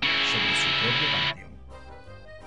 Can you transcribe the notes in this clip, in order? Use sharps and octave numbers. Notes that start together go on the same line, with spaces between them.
C#3 E4